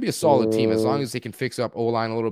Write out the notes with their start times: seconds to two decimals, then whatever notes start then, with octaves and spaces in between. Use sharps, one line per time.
0.23 A2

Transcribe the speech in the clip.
be a solid team as long as they can fix up O line a little